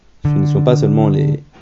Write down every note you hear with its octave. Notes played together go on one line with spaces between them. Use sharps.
D3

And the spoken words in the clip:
ce ne sont pas seulement les,